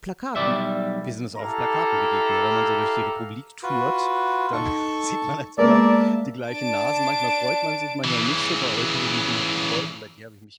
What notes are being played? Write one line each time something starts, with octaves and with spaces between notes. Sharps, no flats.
B1 F#2 G3 D5 E5
E4 G4 A4 F5 A#5
F4 F#4 B4
D#4 A4 C#6
G#3 A#3 B3 A#4 D5 E5 A5
D4 A5 D7
C#3 E3